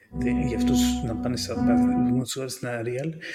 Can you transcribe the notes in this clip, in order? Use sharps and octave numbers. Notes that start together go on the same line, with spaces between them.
C2 C3 B3
C2 B2
F#2
D2 C3 B3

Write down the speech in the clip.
για αυτούς να πάνε σε ώρε στην Unreal,